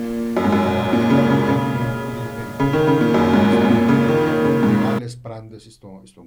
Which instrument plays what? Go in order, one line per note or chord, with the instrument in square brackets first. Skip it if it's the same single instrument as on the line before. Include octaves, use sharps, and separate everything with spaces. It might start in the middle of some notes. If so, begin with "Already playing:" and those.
Already playing: [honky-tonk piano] A#2
F#2
G#2
F#2
A#2
C#3
C#3
C#3
C#3
D#3
C#3
A#2
F#2
G#2
A#2
G#2
A#2
C#3
D#3
D#3
C#3
G#2